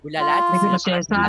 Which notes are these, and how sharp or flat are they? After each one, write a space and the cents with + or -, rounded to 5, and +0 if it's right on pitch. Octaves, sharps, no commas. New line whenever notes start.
F4 -5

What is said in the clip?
Ulala, Pero si la